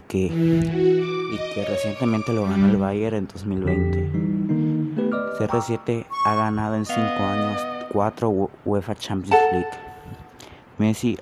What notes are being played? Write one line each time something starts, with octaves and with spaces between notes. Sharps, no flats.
E3
F#4
D6
D#5
C#5
D6
G3
F2 D3 F3 G4 B6
E3 G3 D#4
D3 D#3 A#3 D#4
A3 B3 G4 B4
B4 D5 D#5 D6 F6
G5 A#5 C#6 D6 E6
C#6
B3 D#5 F5
A4 F#5 A5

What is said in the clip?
que y que recientemente lo ganó el Bayern en 2020. CR7 ha ganado en 5 años 4 UEFA Champions League. Messi